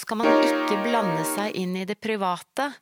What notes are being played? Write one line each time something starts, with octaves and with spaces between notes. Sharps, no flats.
A#3 D#4 F4 G4 A#4 C#5